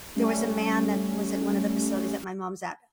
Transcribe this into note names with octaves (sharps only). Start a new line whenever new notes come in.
G3 A3 C#4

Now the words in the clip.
There was a man that was at one of the facilities that my mom's at